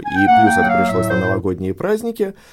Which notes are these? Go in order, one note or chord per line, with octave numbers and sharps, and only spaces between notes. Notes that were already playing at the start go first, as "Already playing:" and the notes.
G#5
G5
A#3 F#5
G5
F#3 F#5
F5
A2 E5
C5
A2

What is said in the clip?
И плюс это пришлось на новогодние праздники,